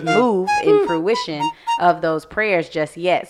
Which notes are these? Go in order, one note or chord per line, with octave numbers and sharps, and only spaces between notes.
F5
G#5
A#5
B5
A#5
A#5